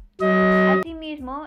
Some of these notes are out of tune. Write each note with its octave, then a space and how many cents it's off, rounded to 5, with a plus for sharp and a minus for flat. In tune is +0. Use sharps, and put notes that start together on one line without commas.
F#3 +20 D#5 +25